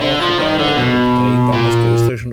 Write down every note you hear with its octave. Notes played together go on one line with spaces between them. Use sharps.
D3
F3
D#3
D3
B2
A#2